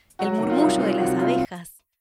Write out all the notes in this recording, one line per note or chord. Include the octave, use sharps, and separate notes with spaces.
F#3 F#4
D#3
F4
C2
C2 F4
C3 F#4
C2 F4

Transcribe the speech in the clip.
el murmullo de las abejas,